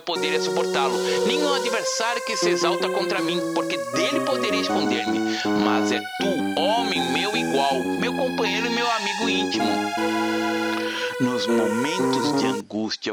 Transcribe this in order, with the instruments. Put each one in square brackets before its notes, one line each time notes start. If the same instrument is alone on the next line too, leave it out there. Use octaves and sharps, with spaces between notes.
[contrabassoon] F#3 [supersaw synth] A#4
[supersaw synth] B4
C5
[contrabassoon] F3
F3
F#3
F3
[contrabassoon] E3 [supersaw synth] C#5
[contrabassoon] F3
E3
[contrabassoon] C3 [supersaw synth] D#5
[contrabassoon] C3
B2
F#2
[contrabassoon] G#2 [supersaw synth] F#5
[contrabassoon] A2
[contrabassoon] G#2 [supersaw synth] F#5
[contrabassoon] F2 [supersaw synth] G5
[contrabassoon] G2
G2
F#2
[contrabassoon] F2 [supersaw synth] G#5
[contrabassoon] E2
F2
F#2
F2
[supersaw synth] A#5
A5
[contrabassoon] F#2 [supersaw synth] G#5
[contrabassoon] A2
[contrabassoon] G#2 [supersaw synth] F5
[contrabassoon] A2 [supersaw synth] B4
[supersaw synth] B4
[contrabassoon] A#2 [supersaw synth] A#4
[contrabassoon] C3
[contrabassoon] D3 [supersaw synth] A#4
[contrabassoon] C#3
C3